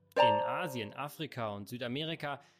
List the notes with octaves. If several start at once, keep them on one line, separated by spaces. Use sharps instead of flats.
C5 D5 A5 A#5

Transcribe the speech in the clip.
In Asien, Afrika und Südamerika